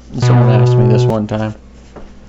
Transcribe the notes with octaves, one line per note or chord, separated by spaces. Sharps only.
B2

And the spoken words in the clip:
And someone asked me this one time.